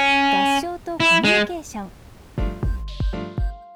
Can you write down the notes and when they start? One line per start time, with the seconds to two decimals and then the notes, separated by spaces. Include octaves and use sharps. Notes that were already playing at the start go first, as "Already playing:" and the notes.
Already playing: C#4
1.00 E4
1.24 G#3